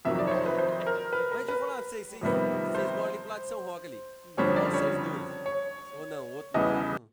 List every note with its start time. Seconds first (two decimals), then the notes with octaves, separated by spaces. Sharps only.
0.05 F2 C3 D#3 F#3 E5
0.19 D5
0.27 C#5
0.31 C5
0.46 B4
0.58 C5
0.87 A#4
1.13 B4
1.32 A#4
1.48 B4
2.21 F2 C3 D#3 G3 B3
2.75 C5
4.37 F#1 F2 D3 G3 C4 C#5
4.56 D5
4.74 C#5
5.46 C#5
6.54 E2 C#3 E3 G3 D#5